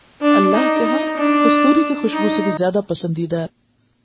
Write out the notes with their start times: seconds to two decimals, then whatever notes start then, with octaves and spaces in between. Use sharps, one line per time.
0.22 D4
0.54 D#4
0.85 D#4
1.17 D4
2.13 D#4